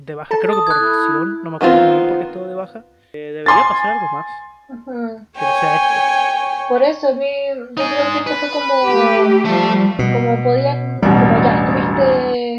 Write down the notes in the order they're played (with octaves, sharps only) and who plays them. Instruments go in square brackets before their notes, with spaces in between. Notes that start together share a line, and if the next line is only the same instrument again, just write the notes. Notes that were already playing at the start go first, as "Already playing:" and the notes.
[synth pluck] A4 A5
[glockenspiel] D#6
F#6 G#6
[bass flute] E4
[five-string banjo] D#3 B3 C4 F4
[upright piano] G#5 C6 A6
[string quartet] C#5 G5 G#5
[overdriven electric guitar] D#4 G#5
B4
[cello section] A3 G4
[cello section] F3 G3 [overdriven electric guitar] A3
[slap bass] B2
[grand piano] E1 A1 B2 [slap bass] G3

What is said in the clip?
de baja, creo que por lesión, no me acuerdo muy bien por qué estuvo de baja. Eh, debería pasar algo más, que no sea esto. Por eso a mí yo creo que esto fue como como podían como ya estuviste